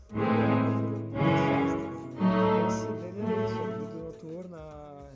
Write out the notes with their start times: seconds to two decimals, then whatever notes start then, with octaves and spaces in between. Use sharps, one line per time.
0.13 A2 E3 G#3 C4
1.16 F#2 C#3 E3 G#3 C#4
2.18 A2 F#3 A3 D#4
3.19 A2 F#3 A3